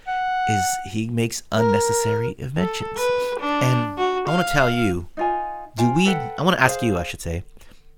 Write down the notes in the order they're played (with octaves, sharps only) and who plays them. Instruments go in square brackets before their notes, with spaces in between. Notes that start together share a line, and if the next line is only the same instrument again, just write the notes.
[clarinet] F#5
[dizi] A#4
[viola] A4
B4
D4
F#4
F5
[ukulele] D#4 F4 G#5
F4 G5 G#5
A4 B4 F#5 G5
G#4 C5 F5